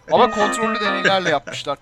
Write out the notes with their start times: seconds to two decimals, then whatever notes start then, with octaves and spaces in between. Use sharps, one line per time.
0.17 A3 D#5
0.40 C4 F4 A#4 D5
0.63 A3
0.85 C4 F4 A#4 D5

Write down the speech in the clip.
Ama kontrollü deneylerle yapmışlar